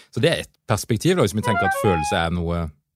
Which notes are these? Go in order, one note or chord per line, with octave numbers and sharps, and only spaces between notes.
B4
F5
G5
C#5
G#5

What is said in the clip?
Så det er et perspektiv, da, hvis vi tenker at følelse er noe